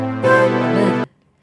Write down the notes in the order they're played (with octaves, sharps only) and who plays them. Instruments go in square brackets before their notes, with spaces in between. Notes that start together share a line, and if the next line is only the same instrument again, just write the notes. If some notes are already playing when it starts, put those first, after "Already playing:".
Already playing: [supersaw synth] A2 C4
[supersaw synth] B2 G3 B3 E4 A4 [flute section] C5